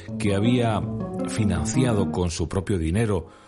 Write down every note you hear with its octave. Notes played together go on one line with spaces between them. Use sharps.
A2
F#3
C4
A2
A2
F#3
C4
A2
A2
D#3
A#3